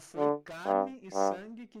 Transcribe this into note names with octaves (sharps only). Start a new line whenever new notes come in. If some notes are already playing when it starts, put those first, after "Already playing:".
D3
G2
G2